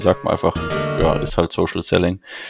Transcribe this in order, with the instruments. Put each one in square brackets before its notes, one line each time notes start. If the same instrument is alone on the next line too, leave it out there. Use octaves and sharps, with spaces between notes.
[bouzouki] C#3
[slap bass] E2 [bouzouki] A#3 D#5 F5
[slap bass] D3 [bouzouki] G3 A#3 F#4 [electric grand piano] A3 D#5